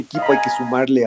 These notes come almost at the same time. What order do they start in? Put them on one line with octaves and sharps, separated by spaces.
F5 D#5 B5 A#5 G#5